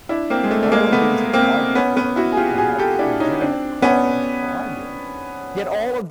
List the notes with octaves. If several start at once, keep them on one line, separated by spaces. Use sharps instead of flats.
D4 E4
A#3 C4
G#3
A3
A3
G#3 A#3
A3 B3
A#3 C4
B3 C#4
B3 C#4
E4 F#4
G#4
F4 G4
F#4 G#4
G4 A4
D4 E4
C#4 D#4
C4 D4
B3 C#4